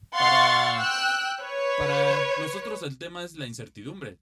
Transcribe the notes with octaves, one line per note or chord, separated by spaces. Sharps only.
F5 F#5 C6 C#6 A6
G5 E6 F#6
B4 C#5